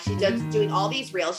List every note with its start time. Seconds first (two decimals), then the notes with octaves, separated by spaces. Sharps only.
0.07 G2
0.18 F#3
0.29 A#3
0.40 D#3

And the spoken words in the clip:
She does doing all these reels.